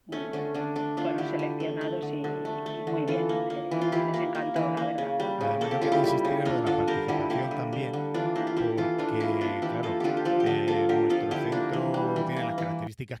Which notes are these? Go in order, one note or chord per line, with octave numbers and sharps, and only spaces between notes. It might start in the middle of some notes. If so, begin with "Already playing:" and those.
A3 C#4
D3 C#4
D3 D4
A3 D4
A3 D4 F4
D3 E4 G4
D3
A3
A3
D3
D3
A3
A3
D3
E3 F4 A4
A#3
A#3
E3
F4
E3 E4 G4
A#3
A#3
E3
A#3
C#3
G3
C#3
A#3 A4
G4
C#3 F4
E4 G4
G3
C#3
A#3 D4 F4
D3 F4 A4
G3 G4 A#4
D3 E4 G4
A#3 E4 G4
D3
G3
D3
E3 D4 F4
A#3 E4 G4
F4
A#3 E4 G4
E3 F4 A4
E3 D4 F4
A#3 C#4 E4
A#3 D4 F4
E3 E4 G4
A#3 F4 A4
D3 D4 F4 G4
G4
F3 F4 A4
G4
D3 F4 A4
A#3 F4 A4
D3 G4 A#4
F3 F4 A4
D3 E4 G4
A#3 D4
E3
G3
E3
A#3
E3